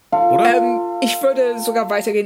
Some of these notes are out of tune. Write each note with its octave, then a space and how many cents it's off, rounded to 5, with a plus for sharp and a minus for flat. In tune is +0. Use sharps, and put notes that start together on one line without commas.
F4 +0 A4 +35 F5 +0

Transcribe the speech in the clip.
Oder? Ähm, ich würde sogar weitergehen.